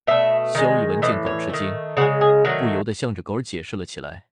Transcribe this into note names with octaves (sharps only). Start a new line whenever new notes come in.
B2 A3 E5
D#3 G#3
A2 E3 D#5
C#5
D#3 A3
C#3 E3 G#3 F#4
G#4
D#3 F#3 A3 F#4